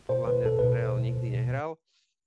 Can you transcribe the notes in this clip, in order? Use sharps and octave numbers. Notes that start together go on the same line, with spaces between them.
B2 C5
B2 B4
B2 A4
B2 B4
B2 C5
B2
B2
B2